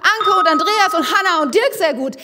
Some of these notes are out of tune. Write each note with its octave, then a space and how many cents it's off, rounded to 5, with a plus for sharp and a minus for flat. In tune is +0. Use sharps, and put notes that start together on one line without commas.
D#6 +30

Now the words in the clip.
Anke und Andreas und Hanna und Dirk sehr gut.